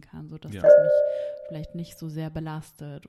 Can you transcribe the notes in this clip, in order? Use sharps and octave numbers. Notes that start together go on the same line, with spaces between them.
C5 D5 D#5